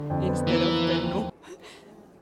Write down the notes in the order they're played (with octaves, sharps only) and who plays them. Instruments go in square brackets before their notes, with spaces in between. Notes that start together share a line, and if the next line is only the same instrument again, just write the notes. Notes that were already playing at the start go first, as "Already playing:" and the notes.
Already playing: [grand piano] D3
F2
B3
[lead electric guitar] E3 [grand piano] A#3
[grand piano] F3
F3
D#2